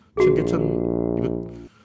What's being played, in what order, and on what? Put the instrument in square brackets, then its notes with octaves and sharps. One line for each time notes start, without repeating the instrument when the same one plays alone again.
[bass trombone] A#1 [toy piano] F#4 G#4